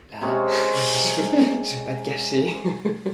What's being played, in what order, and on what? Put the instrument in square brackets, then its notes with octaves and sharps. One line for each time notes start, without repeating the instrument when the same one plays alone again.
[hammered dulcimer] C3 G#3 C#4